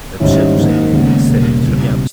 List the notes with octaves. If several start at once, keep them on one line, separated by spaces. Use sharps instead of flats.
G#1 G#2 G3 C#4 E4
G#2 D#3 A#3
D#2 C#3 G#3 B3
E1 E2 C#3 G3 A#3
C#2 B2 G3 C#4 E4